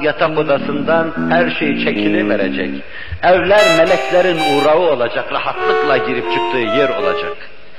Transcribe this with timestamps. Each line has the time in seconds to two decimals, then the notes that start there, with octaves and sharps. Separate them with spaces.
0.25 D#3
0.56 D#1
1.17 E2
1.61 A#1
1.95 G#2
2.41 C#2
3.58 E5
3.87 G4
4.36 G5
5.55 F#4 A4
6.22 F4 A#5
6.65 E5
6.97 G#4 D5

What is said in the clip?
yatak odasından her şey çekili verecek. Evler meleklerin uğrağı olacak, rahatlıkla girip çıktığı yer olacak.